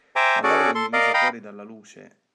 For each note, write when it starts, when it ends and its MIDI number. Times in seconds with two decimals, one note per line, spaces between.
0.16 0.39 72
0.16 0.39 76
0.16 0.39 79
0.16 0.39 80
0.16 0.39 82
0.16 0.39 86
0.43 0.71 61
0.43 0.71 66
0.43 0.71 68
0.43 0.71 69
0.43 0.71 74
0.75 0.86 69
0.75 0.86 84
0.93 1.12 70
0.93 1.12 74
0.93 1.12 75
0.93 1.12 77
1.14 1.28 75
1.14 1.28 77
1.14 1.28 79
1.14 1.28 82
1.14 1.28 83